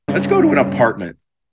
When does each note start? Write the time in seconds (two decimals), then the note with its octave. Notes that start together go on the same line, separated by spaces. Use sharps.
0.08 G2 C#3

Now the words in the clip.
Let's go to an apartment.